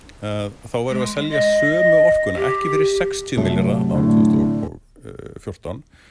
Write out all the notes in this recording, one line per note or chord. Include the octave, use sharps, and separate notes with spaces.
G#3
D#5
G4
C3 F#3 A3
A2 D3